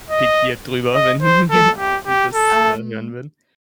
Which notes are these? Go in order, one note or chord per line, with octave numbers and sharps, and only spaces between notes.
D#5
D#5
C5
A4
G4
G4
A4